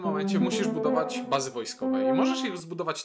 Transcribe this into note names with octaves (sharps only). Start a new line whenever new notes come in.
G3
B3
A3
A3
A3
C4
B3
C4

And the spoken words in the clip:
momencie musisz budować bazy wojskowe i możesz ich zbudować